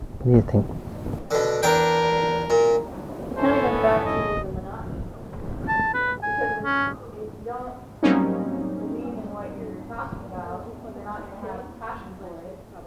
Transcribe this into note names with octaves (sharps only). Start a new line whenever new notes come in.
B2 D3
E2 D4 A#4 G5
A#2
C#4 E4 A4 C5
B3
D#5
A5
B4
G#5
C#4
F#3 G3 A#3 C4 C#4 D#4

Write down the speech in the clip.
What do you think? It kind of goes back to the monotony. Because if, if you don't believe in what you're talking about, you're not going to have passion for it,